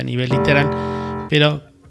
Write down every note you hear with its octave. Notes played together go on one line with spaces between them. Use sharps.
F1